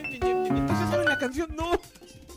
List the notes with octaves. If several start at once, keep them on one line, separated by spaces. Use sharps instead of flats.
E7
F#4
C#3
G#2
D5
F#6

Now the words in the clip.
No se sabe la canción, no.